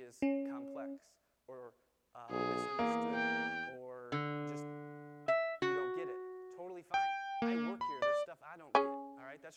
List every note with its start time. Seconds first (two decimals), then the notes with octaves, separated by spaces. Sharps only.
0.22 C#4
2.30 B1 G#4
2.79 E2 A#3
3.14 G5
4.12 D3
5.28 E5
5.62 F#4
6.94 G5
7.42 A#3
7.81 B5
8.02 D5
8.75 C#4 G#4